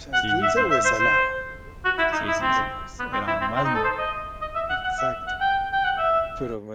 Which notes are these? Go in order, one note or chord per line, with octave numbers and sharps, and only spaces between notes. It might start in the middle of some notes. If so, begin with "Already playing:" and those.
F#5
F#5
E5
C5
E5
C5
C5
F#4
E4
D#4
E4
C4
B3
C4
E4
C4
C4
D#4
A4
C5
D#5
D#5
E5
F#5
F#5
E5
F#5
G5
G5
F#5
E5